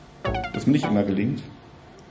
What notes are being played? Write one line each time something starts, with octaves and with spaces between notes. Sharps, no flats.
A#1 A2 F#3 C#5
F#5
F5
F5
E3 G3 F#5